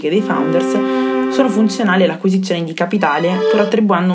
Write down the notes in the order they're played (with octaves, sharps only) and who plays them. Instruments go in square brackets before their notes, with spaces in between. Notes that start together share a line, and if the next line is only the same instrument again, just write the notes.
[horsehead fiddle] C4 G4
[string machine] B5 D#6
A4 D5 G#6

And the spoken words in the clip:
che dei founders, sono funzionali all'acquisizione di capitale pur attribuendo